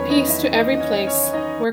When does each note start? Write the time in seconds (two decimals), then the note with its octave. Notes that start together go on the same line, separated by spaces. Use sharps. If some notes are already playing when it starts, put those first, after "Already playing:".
Already playing: E2 D#3 F#3 B3 C#4 B4 C#5
0.10 D#4 D#5
0.28 E4 E5
0.54 D#4 D#5
0.75 D#5
0.80 C#4 C#5
1.07 C#4 C#5
1.33 D#4 D#5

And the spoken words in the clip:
peace to every place where